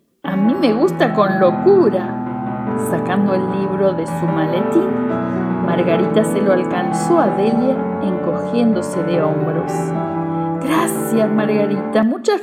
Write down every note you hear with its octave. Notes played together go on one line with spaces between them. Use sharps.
E2 C#4
E3
E2
E2
C#2 E4
C#2
B2
C#2
C#2
B2
C#2
B2
G2 A3
E3
E3
G2
E2
E2
E2
E2
E2 G3
B2
A3
B2
B2
F#2 E4
F#2
F#4
F#2
G3
D3
E3 A3
E3
B3
E3
B3
E3
C#2 C#4
E3
B3
E3
G3
C#2
F#2 A3
F#2
C#4
F#2
D4
D3
F#2
D3
F#2
D3
C#3 G4
C#3
F#4
E2
G4
E3
G2 E4
E3
E3
E3
D2 G4
D3
D3
D2
D3
D2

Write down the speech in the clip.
A mí me gusta con locura. Sacando el libro de su maletín, Margarita se lo alcanzó a Delia encogiéndose de hombros. Gracias, Margarita, muchas